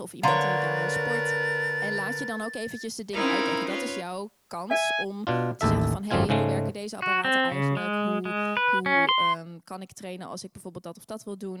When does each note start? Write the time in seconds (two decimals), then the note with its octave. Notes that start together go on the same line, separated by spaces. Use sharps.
0.23 D3 A#4 B4 C#5 F5 A#5 C6 A6
3.13 C4 C#4 D#4 E4 A#4 F5
3.67 F4 B4 C#5
4.71 E5 G#5
5.27 B2 D4 F4
5.61 A1 D#2 A4 E5
6.11 G#1 F#2 A3 C4 F4 G#5
6.29 G#2 C#3 G#3 A3
7.02 F#4
7.25 C4
7.51 C#3
7.77 G#3
8.25 G#3
8.57 B4
8.86 C#4
9.09 C6